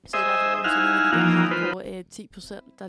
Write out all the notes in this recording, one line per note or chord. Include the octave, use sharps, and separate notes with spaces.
G#4 C5 D#5 E5
D#4 E4 F5 F#5 G#5 F6
E3 F3 A#3 D#4
F4 B4 C5